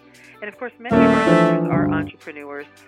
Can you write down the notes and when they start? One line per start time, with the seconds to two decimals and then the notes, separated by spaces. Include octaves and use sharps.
0.91 D#1 A3 A#3 C#4 E5
1.26 E3 F3 D4
1.72 D2 G2